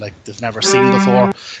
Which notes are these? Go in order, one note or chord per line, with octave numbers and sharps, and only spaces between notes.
G3